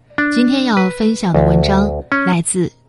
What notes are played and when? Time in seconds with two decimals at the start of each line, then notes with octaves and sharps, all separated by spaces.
0.18 D4
0.77 B4
1.35 D2
2.12 C#4